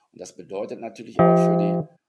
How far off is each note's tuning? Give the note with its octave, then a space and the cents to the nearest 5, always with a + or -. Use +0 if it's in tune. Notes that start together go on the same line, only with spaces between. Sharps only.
F3 -25 G4 +0 D#5 +40